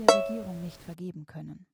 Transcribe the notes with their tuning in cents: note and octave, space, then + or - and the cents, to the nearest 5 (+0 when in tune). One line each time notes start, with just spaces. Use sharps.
C#5 +0 E5 +0